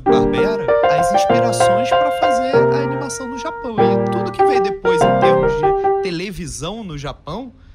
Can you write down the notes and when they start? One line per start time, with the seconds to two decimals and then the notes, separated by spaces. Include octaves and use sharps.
0.06 D3 G3 A#3 G4
0.38 A#4
0.68 A#4 D5
0.83 C5 F5
0.98 C5 F5
1.14 D5 G5
1.30 A#2 A#3 C5 F5
1.60 C5 F5
1.91 C5 F5
2.23 C5 F5
2.53 C3 A#3 A#4
3.77 A#2 G3 A#3 G4
4.39 G4
4.55 G4
4.85 A#4
5.01 C3 G3 A#3 C5 F5
5.22 G4 C5
5.43 A#4
5.63 G4
5.84 G4